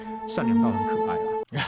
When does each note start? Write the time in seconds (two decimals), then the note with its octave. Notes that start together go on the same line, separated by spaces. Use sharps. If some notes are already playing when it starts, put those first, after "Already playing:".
Already playing: A3 A4
0.31 A#3 A#4
0.64 A3 A4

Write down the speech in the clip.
善良到很可爱啦。